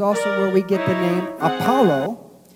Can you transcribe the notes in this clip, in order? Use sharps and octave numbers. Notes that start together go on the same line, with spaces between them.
A#4 D5
D#4 E4 C#5
C4 G#4 F#5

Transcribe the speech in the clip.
also where we get the name Apollo,